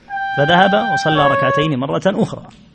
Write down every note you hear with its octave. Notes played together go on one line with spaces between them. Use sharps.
G5
C#5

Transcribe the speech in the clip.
فذهب وصلى ركعتين مرة أخرى.